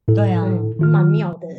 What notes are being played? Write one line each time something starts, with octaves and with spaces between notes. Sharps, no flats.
A2 E4 A4
D#3 F4 F6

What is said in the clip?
对啊，嗯，蛮妙的。